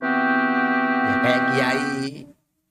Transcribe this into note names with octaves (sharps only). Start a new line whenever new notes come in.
E3 B3 C4 F#4 G4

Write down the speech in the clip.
Ya kayak kiai,